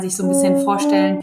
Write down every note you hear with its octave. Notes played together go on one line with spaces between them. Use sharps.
C#4
D4